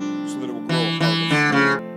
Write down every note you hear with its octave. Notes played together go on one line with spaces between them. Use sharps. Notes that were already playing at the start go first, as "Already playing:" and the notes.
Already playing: D4
E3
E3
D3
C#3